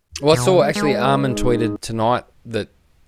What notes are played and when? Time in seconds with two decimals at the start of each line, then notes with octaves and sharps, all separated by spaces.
0.20 G#4
0.33 B2
0.48 C#3 G#4
0.61 G#3
0.75 G#3 B4
1.03 G#4
1.31 D#4
1.59 D#4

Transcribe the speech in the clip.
Well, I saw actually Armin tweeted tonight that